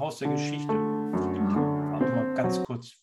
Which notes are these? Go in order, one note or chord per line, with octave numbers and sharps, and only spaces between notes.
D3
A3
F#2
D3
C4
F#3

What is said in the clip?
Haus der Geschichte. Mhm. Auch mal ganz kurz,